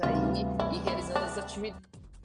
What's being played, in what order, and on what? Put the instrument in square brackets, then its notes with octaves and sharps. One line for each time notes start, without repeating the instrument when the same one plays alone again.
[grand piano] D2 C3 E3 G3 B3 [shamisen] F4
[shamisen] E4
E4
D4